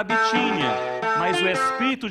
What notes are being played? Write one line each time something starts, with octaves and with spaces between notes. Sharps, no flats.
A3
F#2
B2
A3
F4
C4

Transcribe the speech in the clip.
a Bitínia, mas o Espírito